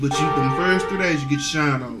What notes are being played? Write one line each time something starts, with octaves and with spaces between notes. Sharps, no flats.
G4 A4 A#4 G5 D6
G6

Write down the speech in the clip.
But you, the first three days, you get your shine on.